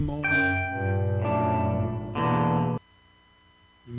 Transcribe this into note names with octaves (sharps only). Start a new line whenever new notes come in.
F#2 G5
G2 A#2
F#2 A2 F3 D4
G#1
E2 B2 D3 A#3